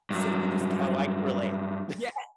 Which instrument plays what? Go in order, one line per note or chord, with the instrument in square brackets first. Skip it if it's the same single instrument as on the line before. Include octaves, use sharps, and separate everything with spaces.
[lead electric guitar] G2 F#3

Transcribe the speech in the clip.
So you just oh, gotta Oh, I can relate. yeah.